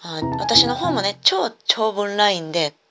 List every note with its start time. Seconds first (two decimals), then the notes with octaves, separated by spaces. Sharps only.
0.21 E2 C3 E3 A#5
0.32 A5
0.42 G#5
0.52 E2 C3 E3 G#5
0.67 G5
0.83 C3 F3 G#5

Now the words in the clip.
私の方もね超長文 LINE で